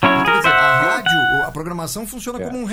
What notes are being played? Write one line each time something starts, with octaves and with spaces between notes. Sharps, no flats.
F#3 C#4 E4 C#5
G#4 A#4
C5 E5 F#5
F#5